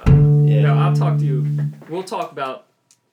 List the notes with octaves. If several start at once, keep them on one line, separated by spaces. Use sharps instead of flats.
D3 A3